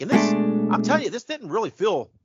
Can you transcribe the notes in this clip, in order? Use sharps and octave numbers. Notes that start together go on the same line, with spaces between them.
B2 G#3 A3 D4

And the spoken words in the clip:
And this, I'm telling you, this didn't really feel.